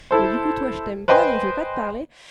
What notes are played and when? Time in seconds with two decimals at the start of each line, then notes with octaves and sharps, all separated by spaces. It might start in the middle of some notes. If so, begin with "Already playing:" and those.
0.11 E4 A4 C5
1.08 B4 C5 D#5 G5 G#5 C6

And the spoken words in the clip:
Mais du coup toi je t'aime pas, donc je vais pas te parler.